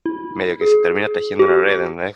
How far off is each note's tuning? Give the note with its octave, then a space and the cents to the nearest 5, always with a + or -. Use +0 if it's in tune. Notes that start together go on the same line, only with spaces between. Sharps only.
E4 -15
G#4 +30
G4 -45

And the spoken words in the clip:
medio que se termina tejiendo una red, ¿entendés?